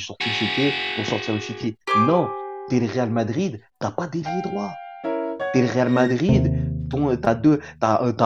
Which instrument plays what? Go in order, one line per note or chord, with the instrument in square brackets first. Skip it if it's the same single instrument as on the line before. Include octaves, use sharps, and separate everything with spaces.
[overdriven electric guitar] F#4 G#4
[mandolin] G4 C5 G#5 D6
[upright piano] F5 G5
C#4 E4 A#4
C#5 F#5 G#6
[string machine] B2 A#6
[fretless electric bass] D#2 C3